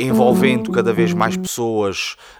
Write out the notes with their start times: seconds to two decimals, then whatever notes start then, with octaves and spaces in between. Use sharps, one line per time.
0.10 A3
0.30 F#3
0.39 A3
0.68 F#3
0.97 F3
1.26 F#3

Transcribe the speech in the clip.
envolvendo cada vez mais pessoas